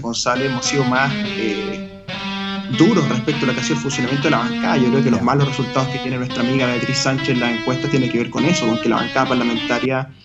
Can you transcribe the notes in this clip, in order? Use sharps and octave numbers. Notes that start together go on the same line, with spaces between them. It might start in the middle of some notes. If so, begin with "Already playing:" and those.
C4
B3
B3
G#3
G3
F#3
G3
A3
A3
A#3
B3
C4
A#3
B3
C4
C#4
E4
E4
D#4
C#4
C4
D#4
D4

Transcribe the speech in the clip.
González, hemos sido más eh, duros respecto a lo que ha sido el funcionamiento de la bancada. Yo creo que los malos resultados que tiene nuestra amiga Beatriz Sánchez en la encuesta tienen que ver con eso, con que la bancada parlamentaria